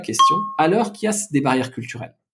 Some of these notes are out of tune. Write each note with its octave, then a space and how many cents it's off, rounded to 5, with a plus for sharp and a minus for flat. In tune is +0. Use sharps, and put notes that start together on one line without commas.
C#6 -45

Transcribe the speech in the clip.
question, alors qu'il y a des barrières culturelles